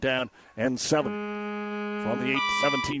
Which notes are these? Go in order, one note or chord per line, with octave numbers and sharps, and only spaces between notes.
G#3
B5 D6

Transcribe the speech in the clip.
down and seven from the 8 17